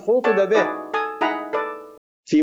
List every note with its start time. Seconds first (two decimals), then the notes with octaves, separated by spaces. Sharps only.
0.24 A4 C#5 D5 F#5 A5
0.55 D#4 E4 F#4 G#4 B4 D5
0.94 A4 G#5 D#6
1.21 D#4 E4 G#4 F#5 A#5 B5
1.53 A4 B4 D5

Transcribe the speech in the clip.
خوطب به. في